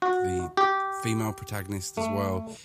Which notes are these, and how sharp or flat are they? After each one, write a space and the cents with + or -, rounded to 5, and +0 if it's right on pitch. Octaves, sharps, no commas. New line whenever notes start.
F#4 -20
G4 -15
A3 +20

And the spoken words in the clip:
the female protagonist as well.